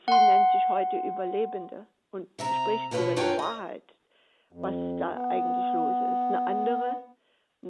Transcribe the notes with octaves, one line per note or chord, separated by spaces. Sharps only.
F#5 C6
C3 E5 A#5
B2 D3 F4 B4 C#5
F#2 D4 F4 B4 C#5 G5
D#5
F2
B3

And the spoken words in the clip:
sie nennt sich heute Überlebende und spricht über die Wahrheit, was da eigentlich los ist. Eine andere